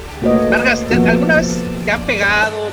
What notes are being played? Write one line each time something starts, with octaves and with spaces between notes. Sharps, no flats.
A3 A#3 F#4 B4 C#5 D#5
F3 A#3 B3 F#4